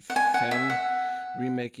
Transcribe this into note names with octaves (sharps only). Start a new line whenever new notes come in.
F#5
G#5
F#5
E5
F#5